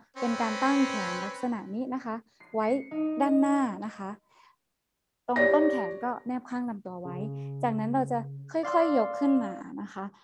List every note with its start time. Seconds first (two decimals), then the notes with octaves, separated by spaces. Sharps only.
0.16 C4 C#4 B4
2.40 C7
2.63 C#7
2.91 D#4
3.25 D#5
5.36 G4 C#5 D5 A#6
7.05 C#3
8.63 D5 F5 C6 E6